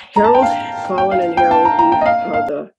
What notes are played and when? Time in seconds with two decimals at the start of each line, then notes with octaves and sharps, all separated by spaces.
0.16 A#5
0.24 A5
0.35 G5
0.42 F5
0.98 G5
1.11 F5
1.37 G5
1.51 A5
1.65 A#5
1.79 A#5
1.92 G5
2.01 D#5
2.06 F5
2.34 F5